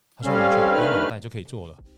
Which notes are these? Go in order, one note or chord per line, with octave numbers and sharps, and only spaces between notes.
G3 C4 C#4 A4 F5
D#3 A3 D4 D#4 B4 F6